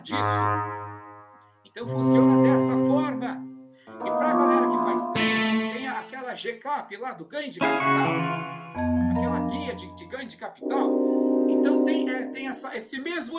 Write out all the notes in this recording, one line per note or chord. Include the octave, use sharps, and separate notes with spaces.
G#2
C3 C4
A2
D#3 A#3 B3 D#4
F3 G4 C#5 G#5
G#3 D4
E4 C6
B2 F4
A3
C#4 E4 G#4 F5
C#3 F#4 C#6
E3
F4
F2 B3 D#5 A5 G#6
F3 F#3
A#4 D#5 F5 A#5 B5
D4 G#5 B5
C4 D4 D#4 F#4 G4 A#4